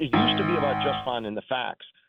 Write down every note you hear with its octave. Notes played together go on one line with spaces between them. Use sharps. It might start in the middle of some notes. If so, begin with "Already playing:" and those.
G#1